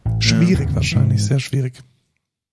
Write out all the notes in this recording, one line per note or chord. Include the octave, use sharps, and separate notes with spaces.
A1
E3 A3
D1 E2 C#3 E3
G#2 E3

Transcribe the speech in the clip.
schwierig wahrscheinlich, sehr schwierig.